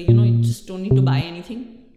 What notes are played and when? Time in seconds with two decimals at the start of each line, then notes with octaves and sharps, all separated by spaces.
0.08 A#2
0.91 C3